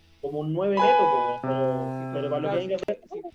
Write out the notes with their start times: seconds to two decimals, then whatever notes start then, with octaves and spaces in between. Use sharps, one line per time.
0.77 B4 G#5 B5
1.43 C3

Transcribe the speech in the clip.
como un 9 neto, pues, pero, Si tú- pero para lo que hay que si- hacer,